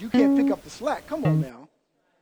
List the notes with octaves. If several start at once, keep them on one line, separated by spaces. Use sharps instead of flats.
B3
C#4
D#3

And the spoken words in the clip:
You can't pick up the slack. Come on now.